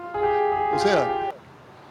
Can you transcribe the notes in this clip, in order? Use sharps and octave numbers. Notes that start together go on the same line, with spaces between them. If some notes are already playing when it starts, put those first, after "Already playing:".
Already playing: F4
G#4
G4
G#4
F4
G4
G4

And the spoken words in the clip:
O sea,